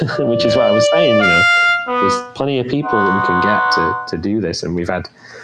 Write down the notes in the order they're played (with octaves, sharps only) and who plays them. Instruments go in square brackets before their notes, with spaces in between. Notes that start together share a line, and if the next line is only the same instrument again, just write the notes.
[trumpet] D5
F5
B3
[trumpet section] D#4 B4 C#5 D#5 F#5 C6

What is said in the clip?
which is what I was saying. You know, there's plenty of people that we can get to to do this, and we've had